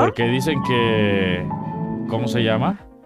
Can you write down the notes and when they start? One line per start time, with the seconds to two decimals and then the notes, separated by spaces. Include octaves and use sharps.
0.21 F#2 A5
0.43 C#3 G#3
0.54 C#6
0.64 G#2 B5
0.86 E3 G#3 C#4
1.08 F#2
1.29 D#3 F#3
1.50 A2 A5
1.72 E3 A3
1.93 B2
2.16 A3 C#4
2.37 F#2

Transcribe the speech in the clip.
porque dicen que... ¿Cómo se llama?